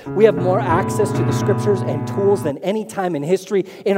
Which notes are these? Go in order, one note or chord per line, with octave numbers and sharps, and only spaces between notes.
C#3
B2
A2
C#3
B2
A2
B2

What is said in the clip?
We have more access to the scriptures and tools than any time in history in